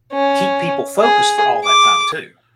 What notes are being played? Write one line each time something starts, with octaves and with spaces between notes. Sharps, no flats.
C#4
G#4
D6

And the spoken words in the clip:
keep people focused for all that time too